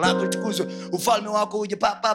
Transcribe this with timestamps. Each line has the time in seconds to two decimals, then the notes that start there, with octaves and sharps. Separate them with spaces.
0.04 F#3 C4 D#4 A#4 C5